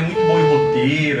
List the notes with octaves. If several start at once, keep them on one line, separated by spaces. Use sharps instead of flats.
A4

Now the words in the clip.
muito bom em roteiro,